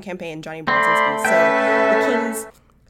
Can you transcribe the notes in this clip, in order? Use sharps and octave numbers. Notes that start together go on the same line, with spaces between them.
A3 C4 D5 B5 C6
C#4 A4 B4 E5 G5